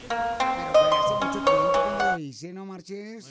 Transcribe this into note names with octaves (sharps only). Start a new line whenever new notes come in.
A#3
C4
D#5
C6
C#4
C#5
E3
F#5